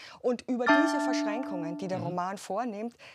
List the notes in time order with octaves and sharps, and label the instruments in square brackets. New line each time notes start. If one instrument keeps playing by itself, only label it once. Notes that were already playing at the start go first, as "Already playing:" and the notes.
[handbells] D4 E5 A5 D6 F6 A6